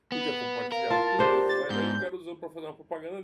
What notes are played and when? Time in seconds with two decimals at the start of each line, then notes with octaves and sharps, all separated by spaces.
0.12 B3
0.72 A#4 F5
0.90 F4 A5
1.19 D4 G4 C5
1.49 A6
1.70 G#2 B3 G6